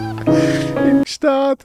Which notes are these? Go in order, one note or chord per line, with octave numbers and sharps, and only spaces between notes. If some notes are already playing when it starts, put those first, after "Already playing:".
Already playing: A2
C#3 E3 D#4
C#4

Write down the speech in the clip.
Im Gstaad